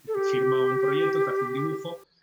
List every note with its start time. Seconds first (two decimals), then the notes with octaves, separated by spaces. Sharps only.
0.08 A4
0.15 G4